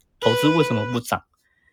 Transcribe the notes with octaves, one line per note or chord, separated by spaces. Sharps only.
B4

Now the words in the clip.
投资为什么不涨？